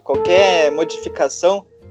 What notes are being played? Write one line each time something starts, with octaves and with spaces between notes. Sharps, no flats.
A4
A4
A#4